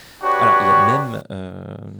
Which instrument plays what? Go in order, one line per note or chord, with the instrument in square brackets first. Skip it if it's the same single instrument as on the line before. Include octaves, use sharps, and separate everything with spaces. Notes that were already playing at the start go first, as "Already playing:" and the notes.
[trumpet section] D4 F#4 G4 B4 C#5